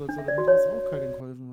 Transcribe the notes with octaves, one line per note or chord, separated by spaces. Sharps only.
D4
E5
D5
F#4
C#5